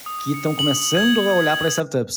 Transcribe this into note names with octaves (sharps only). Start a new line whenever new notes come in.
D#6
C#7
F#7
G#6